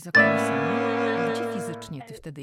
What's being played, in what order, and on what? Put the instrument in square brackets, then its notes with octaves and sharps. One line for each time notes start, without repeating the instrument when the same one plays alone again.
[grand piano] A2 D5 E5 [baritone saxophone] A#3 [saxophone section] B3 C#4 [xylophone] A6